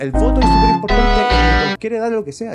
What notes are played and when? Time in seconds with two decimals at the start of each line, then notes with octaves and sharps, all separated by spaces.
0.14 G#1 C4 D#4 D#5
0.43 C#3 F3 A5
0.90 D1 G#3 B3 E5
1.31 A#1 G3 D4